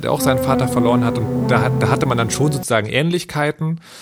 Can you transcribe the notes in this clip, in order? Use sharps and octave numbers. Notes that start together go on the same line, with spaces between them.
E2 C3 C4
B3
B3
A3
F#3